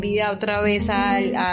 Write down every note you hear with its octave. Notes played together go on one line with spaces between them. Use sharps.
F#3
G#3
A#3
B3
B3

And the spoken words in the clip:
vida otra vez a, a